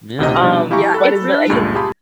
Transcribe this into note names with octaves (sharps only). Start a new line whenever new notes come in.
D2 C3 D#4 D#5
B2 F3 G3 D4 D#4
E4 G4 F5 G#5 A#5 C#6
A4 B5 F#6
C#2 G2 A#2 A3
G4 G#4 F5 A5 B5 C6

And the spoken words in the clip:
Yeah. Um yeah, but it's really any